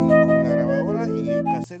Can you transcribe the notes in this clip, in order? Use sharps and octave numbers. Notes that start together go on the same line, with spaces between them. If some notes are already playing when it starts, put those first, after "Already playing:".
Already playing: E3 A3 C4 E4
D#5
D#5
D5
C#5
G#4
A#4
A4
D5
G#5